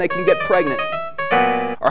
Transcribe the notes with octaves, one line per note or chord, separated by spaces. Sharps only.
C#5
D#5
D5
C#5
C#5
D#5
E5
C#5
A#2 F#3 B3 D5